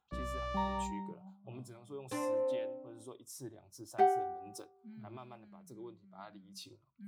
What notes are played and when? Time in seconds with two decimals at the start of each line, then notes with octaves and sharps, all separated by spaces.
0.12 B1 D5
0.54 G3 A#5
2.11 C4 D4
3.98 G4 F#5